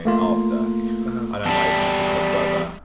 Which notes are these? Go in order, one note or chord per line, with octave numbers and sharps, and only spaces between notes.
A3 A#3 F4
E2 G3 A5